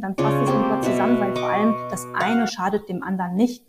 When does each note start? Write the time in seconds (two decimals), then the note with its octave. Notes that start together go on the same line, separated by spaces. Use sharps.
0.18 C#3 F4 C#5 D5
0.46 A#3 C4 G4
0.83 B2 F#4 E5
1.36 D#5 C#6 D6
2.20 F5 F#5